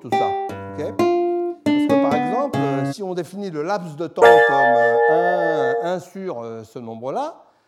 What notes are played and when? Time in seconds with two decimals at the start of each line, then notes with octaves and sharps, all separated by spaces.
0.12 G4
0.49 G2
0.99 F4
1.66 D4
1.89 C#4
2.11 B3
2.54 C#3
4.22 A#4 D5 F5 G#5 A6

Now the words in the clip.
tout ça. Parce que, par exemple, si on définit le laps de temps comme 1, 1 sur ce nombre-là,